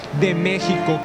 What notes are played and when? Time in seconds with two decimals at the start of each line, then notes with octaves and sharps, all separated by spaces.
0.15 D3 G#3 D#4
0.58 F3 D4 F4